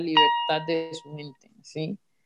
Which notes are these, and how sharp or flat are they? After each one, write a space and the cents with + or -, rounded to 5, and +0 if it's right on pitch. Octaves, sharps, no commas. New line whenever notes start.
A#5 +30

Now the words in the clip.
libertad de su gente, ¿sí?